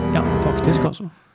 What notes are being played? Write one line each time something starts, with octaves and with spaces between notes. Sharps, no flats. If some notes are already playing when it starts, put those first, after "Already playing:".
Already playing: E2 B2 G3 A#3
C2 C3 E3 G#3
B2 G3 C4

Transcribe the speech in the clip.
ja, faktisk, altså.